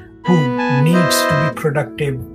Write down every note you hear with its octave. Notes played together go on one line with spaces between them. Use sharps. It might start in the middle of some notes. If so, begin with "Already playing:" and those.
B3 B5
G#5 A5
E4 C5 D#5